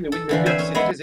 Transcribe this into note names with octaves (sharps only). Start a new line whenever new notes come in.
A4
D3 E3 F3
C4 C5 E5 G#5
C#4
G#3 B3 E4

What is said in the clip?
les windmakers, c'est très